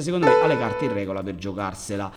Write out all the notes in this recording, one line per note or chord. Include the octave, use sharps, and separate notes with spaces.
A4 B4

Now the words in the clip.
secondo me ha le carte in regola per giocarsela.